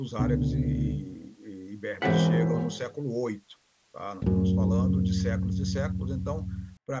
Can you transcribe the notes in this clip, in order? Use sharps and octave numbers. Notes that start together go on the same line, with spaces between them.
C#2 B2 D3
E1 G#2 E3 C4 F#5 B6
D1 F#2